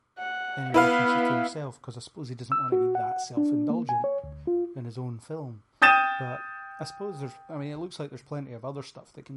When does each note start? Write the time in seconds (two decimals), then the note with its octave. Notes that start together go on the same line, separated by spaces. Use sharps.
0.19 F#5
0.74 B3 E4 B4 F5
2.52 E6
2.72 F#4
2.95 F#5
3.37 D4
3.70 A#3
3.89 G#5
4.04 C#5
4.24 D2
4.47 F4
5.82 G5 D#6 G6 A6 D#7 E7